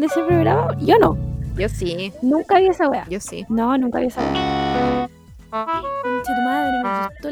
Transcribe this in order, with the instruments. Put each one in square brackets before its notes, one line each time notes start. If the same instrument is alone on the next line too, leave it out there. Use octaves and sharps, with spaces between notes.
[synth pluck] C#5 F#5 D6
[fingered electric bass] G2 [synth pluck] C#3 A3
[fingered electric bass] E1 B1 D#3
G#1
[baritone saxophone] C#2
[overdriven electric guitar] F#4
[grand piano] B3
[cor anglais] A3
E4
C#5
B4
F#5
G3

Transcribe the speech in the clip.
de ese programa? Yo no. Yo sí. Nunca vi esa wea. Yo sí. No, nunca vi esa wea. Conche tu madre, me asustó